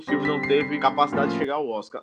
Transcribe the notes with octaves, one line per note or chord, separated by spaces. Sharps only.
D3 G3 C4 A#6
B6
C7
C7
A2 F3 A#3 C#4 F4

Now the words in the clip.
filme não teve capacidade de chegar ao Oscar.